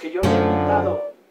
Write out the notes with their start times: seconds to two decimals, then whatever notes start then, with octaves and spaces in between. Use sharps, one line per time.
0.23 F#2 D3 F3 A3 C#4
0.66 D5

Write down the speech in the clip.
que yo había invitado